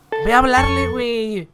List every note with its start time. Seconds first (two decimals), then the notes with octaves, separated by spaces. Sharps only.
0.12 A4
0.57 F2 A4 C#6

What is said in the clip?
ve a hablarle, güey.